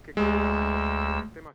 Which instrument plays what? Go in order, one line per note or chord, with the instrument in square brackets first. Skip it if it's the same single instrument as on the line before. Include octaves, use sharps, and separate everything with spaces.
[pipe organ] D2 E6 [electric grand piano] G#3